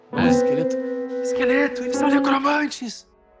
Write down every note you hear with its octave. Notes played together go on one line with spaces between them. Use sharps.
B3
C4 B4
C5
B4
B4
B4
C#4 C5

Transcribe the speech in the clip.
Não, É. esqueleto. Esqueleto, eles são necromantes!